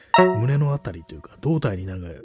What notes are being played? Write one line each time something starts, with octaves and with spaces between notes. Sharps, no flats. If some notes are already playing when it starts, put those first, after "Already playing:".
F#3 E5 A#5